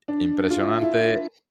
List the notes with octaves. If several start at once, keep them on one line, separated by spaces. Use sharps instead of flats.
D4
F4
E4
E4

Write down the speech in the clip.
impresionante.